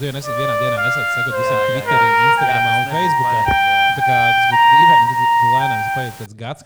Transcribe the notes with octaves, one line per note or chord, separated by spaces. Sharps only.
D5
F5
C5
A#4
G5
A#5
G5
G5
A#5
A#5
G5